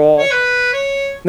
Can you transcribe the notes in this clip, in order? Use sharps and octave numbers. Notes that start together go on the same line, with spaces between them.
C#5
B4
C#5